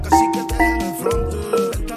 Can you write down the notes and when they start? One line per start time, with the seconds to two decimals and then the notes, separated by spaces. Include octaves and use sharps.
0.12 E4 G5
0.60 E4 F5
1.06 A#4
1.53 A#4